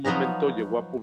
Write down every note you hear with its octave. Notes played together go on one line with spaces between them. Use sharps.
F3 F#3 B3 D#4 A#5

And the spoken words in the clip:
momento llegó a,